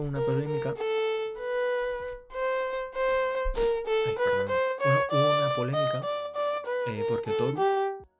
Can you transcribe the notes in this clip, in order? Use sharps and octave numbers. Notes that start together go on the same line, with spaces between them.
A#4
A#4
A4
B4
C5
C5
A#4
A4
B4
C5
C#5
D5
D#5
D5
D5
B4
A#4
A4
G4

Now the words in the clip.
una polémica. Perdón. Una, hubo una polémica eh, porque Toru